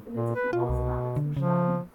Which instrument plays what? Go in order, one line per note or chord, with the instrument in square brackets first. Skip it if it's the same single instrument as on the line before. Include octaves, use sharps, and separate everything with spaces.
[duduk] A#2
B4
[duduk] B2 [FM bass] F4
[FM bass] C2
D3
[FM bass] C#3 [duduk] F3